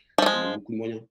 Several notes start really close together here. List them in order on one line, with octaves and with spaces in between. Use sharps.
F3 A3 G#3